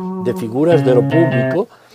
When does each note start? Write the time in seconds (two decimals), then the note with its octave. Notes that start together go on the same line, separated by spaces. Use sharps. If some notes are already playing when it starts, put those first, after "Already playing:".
Already playing: F#3
0.72 C#3
1.12 C3
1.32 C3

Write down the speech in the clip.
de figuras de lo público